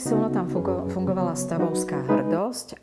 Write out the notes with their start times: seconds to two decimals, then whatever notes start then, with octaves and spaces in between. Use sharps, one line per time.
0.06 C#3 B3 D#4 F#4
0.56 F#2 F#3 C#4 G#4 B4
1.07 C#3 F#3 B3 F#4 C#5
1.57 F#3 D#4 F#4 B4
2.09 G#3 D#4 G#4 B4